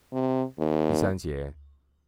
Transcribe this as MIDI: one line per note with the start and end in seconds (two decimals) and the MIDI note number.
0.12 0.43 48
0.58 1.05 39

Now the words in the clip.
第三节，